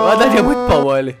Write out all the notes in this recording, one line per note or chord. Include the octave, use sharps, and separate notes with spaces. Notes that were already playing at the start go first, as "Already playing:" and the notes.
Already playing: A3
C4
B3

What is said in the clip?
O Haddad é muito pau mole.